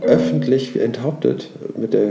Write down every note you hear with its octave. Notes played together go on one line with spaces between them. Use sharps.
B3 A#4 C#5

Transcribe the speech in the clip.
öffentlich enthauptet mit der